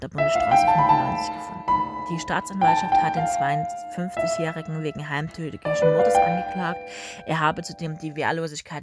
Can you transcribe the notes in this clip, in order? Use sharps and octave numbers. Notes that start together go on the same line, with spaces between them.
E5
F5
G5
A5
B5
A5
B5
G5
A5
G5
F5
E5
D5
B4
F5
G5